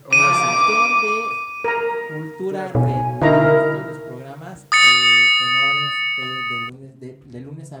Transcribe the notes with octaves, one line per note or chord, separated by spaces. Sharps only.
D6 D#7
A#4 A#5
B2 G#5
D3 D#4 E4 A#4 A#5
D#6 A6 C#7